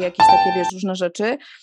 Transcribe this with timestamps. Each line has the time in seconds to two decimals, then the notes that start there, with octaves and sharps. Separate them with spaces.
0.20 A5
0.29 G5